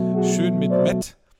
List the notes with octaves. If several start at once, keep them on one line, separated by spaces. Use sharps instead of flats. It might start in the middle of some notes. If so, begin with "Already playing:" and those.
Already playing: B2 F#3 A3
F#4 G#4
C5 D5